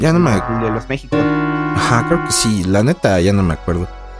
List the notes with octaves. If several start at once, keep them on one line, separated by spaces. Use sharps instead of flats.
F2 B2
D#3 D4 F4 F#4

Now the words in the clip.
Ya no me... El de los Méxicos. Ajá, creo que sí. La neta, ya no me acuerdo.